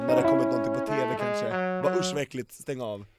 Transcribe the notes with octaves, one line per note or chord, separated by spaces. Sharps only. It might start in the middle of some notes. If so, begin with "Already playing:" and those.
Already playing: C#4
D#4
F#4
E4
A3
G#3
F#3
F#3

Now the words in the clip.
när det kommit någonting på TV kanske, och bara usch vad äckligt, stäng av?